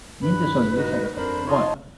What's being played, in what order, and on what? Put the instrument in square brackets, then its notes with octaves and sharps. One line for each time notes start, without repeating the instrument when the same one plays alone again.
[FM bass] G2 [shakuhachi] B4 [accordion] B5
[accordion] D#4 F#4
[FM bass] F2 [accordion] D4 C5 B5 [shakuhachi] A#4
[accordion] D#4 F4 [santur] C#5 D#5 A5 [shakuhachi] C6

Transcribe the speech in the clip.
miente sobre la Iglesia Católica, bueno,